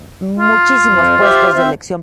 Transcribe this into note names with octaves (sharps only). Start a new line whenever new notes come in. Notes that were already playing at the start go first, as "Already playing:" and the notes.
F4
F2 F3
G4 C5 E5
C4 C5 E5